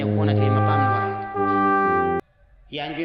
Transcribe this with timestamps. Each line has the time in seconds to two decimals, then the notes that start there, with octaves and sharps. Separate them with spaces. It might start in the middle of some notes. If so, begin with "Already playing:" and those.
Already playing: G#2
0.39 G4
1.36 G2 G4
1.84 F2